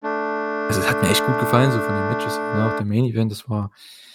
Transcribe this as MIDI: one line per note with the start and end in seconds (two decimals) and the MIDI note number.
0.03 2.79 57
0.03 2.79 62